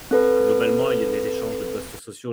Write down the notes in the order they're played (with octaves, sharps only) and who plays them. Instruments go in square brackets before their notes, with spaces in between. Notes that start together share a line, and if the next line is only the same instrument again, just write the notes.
[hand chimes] C4 A4 B4